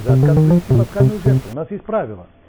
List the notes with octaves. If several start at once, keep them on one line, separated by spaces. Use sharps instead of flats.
C3
D3
D#3
F3
C3
A#2
C3
C3